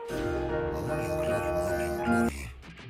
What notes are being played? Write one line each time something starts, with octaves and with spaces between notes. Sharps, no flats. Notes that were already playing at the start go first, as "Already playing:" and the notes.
Already playing: A#4
F2 C3 F3 D#4
F4
G#4
F2 D#3 A#4
F2 D#3 D#5
F2 F3 D#5
F2 F3
G#5
A#2 F3 F5